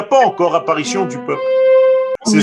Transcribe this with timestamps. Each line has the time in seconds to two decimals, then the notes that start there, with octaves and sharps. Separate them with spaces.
0.18 G4
0.84 B3
1.34 C5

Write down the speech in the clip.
a pas encore apparition du peuple. C'est